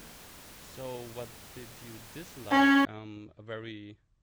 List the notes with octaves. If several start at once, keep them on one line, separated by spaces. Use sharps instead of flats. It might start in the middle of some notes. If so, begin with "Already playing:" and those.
C#4